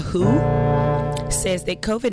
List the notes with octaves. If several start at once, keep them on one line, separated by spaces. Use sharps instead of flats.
A#1 D3